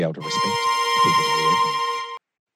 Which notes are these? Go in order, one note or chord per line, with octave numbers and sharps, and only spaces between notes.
A#4 C6